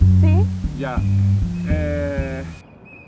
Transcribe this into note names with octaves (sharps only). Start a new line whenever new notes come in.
F#2
D3
G2
F3
E2
E2